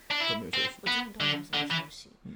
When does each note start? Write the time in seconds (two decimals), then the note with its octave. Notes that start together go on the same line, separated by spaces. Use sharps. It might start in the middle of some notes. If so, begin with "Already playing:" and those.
0.11 D4
0.20 E4
0.54 C4
0.87 B3
1.20 D3
1.54 D3
1.70 E3